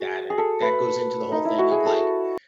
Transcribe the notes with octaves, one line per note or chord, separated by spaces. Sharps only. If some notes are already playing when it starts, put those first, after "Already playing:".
Already playing: F#4 G#4
G#4
A4
B4
D#4
E4
F#4
G#4
A4